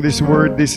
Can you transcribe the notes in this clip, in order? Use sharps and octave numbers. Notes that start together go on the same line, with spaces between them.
E3 C#4
F#3 G#3 C4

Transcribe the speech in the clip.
this word this